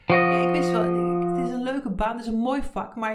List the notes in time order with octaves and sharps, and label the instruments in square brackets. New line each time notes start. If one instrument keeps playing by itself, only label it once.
[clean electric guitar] F3 F#4 D#5